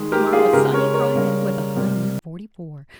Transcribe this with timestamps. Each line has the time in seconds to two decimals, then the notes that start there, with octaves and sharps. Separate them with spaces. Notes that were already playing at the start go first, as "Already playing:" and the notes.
Already playing: D#3 G#3
0.12 G4 A#4
0.32 F4 G#4
0.53 C#3 G#3 G4 A#4
0.74 A#4 C#5
0.94 A#4 C#5
1.15 C#3 G3 A#3
1.76 C3 G3 A#3